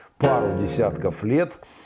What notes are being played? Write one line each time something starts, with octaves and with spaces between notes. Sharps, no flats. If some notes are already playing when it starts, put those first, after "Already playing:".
D#2 C#3 F3 A#3